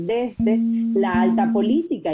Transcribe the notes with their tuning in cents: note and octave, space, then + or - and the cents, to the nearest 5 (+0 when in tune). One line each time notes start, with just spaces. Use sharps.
A#3 -30
A#3 -35